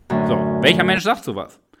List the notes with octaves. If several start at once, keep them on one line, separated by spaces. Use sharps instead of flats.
F#2 A2 D3